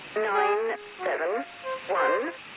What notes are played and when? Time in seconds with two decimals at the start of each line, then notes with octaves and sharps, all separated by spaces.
0.35 G#4
1.00 F#4
1.32 F5
1.64 C5
1.97 C5